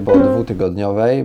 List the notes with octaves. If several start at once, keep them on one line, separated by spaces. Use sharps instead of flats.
B4
C#4
C4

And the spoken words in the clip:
bo dwutygodniowej,